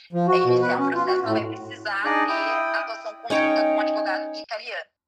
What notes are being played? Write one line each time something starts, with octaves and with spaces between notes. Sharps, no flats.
F3
F#4
B2
B4
C#4
F4
F#4
A2
D4 D#4 G#4 D5 D#5
E4 G5 D#6
C#4 D#4 C#5 G5